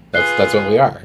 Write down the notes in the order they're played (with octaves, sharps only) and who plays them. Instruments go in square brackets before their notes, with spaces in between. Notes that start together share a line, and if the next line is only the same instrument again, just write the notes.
[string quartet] F4 G#4 B4 [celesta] F#6 C7 G7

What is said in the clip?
That's that's what we are.